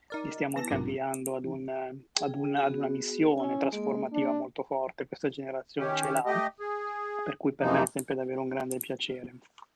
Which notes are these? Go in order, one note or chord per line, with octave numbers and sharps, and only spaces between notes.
D#4 A#4 D5
E3 B3 A5 A#6
B1 G#2 C3 D4 F4 A#4
G#4 G5
B3 F#4 G#4
C#4 E4 G#5
G#3 A#3
D4
D#3 C#4 G4
A3 G4 D#5
G#4
F#2 C3 E3 F3 A#3 D#4